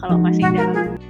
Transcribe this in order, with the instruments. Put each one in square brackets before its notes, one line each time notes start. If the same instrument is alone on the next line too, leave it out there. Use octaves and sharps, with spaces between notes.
[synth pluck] F3 G#3 D#4 F#4
[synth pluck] B2 [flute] F#4
[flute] A#4
[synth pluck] A#3 [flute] G#4
[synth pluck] F4